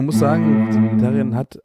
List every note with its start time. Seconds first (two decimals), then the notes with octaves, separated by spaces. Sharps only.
0.11 A2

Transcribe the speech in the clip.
man muss sagen, die Vegetarierin hat